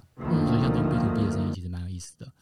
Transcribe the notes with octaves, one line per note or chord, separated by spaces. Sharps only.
D2 D#3 F3 A3 A#3